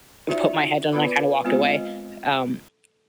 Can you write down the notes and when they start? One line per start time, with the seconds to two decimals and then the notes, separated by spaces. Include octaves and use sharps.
0.28 D#4 F4 F#4 C5 D5 E5
0.92 B3 F4 B4 D5 B5 D6
1.44 G#3 B3 C4 F4 C5 D#5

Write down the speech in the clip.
put my head down and I kind of walked away. Um,